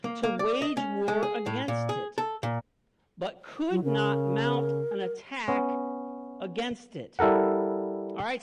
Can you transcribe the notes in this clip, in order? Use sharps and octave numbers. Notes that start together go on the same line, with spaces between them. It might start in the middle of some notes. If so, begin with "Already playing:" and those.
A#3
A#3
D5
D#5
C#4
G#3
G#4
A2
A#2
G#4
A4
A#2
F#3 F4
C#3 A#4
B3 C#4
G3 E4 A4 A#4 F#5